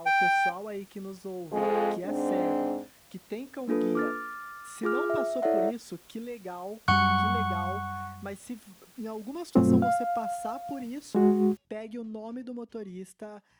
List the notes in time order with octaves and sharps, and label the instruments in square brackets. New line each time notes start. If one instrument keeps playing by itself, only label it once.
[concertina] G5
[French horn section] F2 G#3
G#2 C4 D4
[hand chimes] A#3 D4 F4 A4 B4
D6 F6 A6
F4 G#4 D6 F6
E5
E4 A4 C#5 D5 E5 F#5
[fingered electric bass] F#2 F#3 G3 [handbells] F#5 C#6 F#6
[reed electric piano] G2 B2 F#3 A3 C4 F4
F5
G#3 F#4